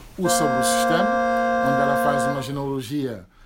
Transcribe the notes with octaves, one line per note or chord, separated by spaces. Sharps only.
A#3 C5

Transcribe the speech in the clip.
O sobre o sistema, onde ela faz uma genealogia.